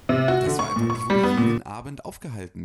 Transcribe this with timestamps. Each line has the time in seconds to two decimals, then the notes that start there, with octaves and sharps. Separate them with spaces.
0.09 C3
0.28 F#4
0.46 D3
0.59 C#6
0.76 A#2
0.90 C#6
1.10 G3
1.23 B3
1.37 A#2